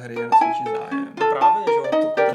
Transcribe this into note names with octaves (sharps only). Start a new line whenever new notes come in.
A#4
A5
E4 G#5
A4
C#4
F4 A4
F4 A5
A#4
D5
D#4 D#5
G4 A#4 D5